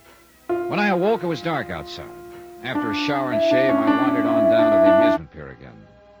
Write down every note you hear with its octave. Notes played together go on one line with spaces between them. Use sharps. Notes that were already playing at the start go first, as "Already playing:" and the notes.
F4
D4
E4
D4
C#4
D4
D4
E4
E4
D4
E4
D4
D4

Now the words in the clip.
When I awoke, it was dark outside. After a shower and shave, I wandered on down to the amusement pier again.